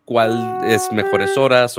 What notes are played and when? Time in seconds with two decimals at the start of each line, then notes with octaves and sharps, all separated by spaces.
0.24 F#4
1.02 G4